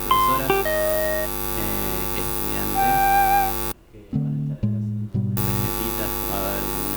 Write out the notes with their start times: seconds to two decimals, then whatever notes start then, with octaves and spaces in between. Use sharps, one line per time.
0.11 C6
0.50 G4
0.65 D#5
2.75 G5
4.13 D3 A3 C4
4.63 A2 G#3
5.14 G#2 B2 G3